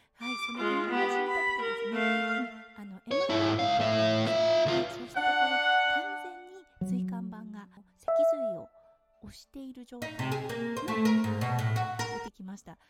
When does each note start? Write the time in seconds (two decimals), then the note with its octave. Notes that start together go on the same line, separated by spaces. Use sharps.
0.23 D6
0.58 G#3 F4
0.91 B3 G4
1.28 B5
1.62 A#4
1.93 A3 F5
3.11 C#5
3.30 G#2 E4
3.59 C#2 F5
3.80 A2 E5
4.26 F4 E5
4.66 C#2 F4
5.16 D4 F#5
6.81 F#3
8.08 E5
10.02 D#4
10.19 C3
10.32 G#4
10.49 A#3
10.77 C5
10.88 A3
11.05 A#4
11.24 G#2
11.41 B2
11.59 A2
11.76 F#4
11.99 A#4